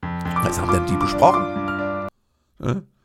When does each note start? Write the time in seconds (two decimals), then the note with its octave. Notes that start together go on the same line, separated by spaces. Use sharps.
0.03 F2
0.25 F2
0.36 D6
0.47 F3
0.69 F4 D6
0.90 G2
1.01 D6
1.12 D4
1.27 C6
1.34 F4 D6
1.56 G2
1.68 F6
1.79 D4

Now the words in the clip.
Was haben denn die besprochen? Ne?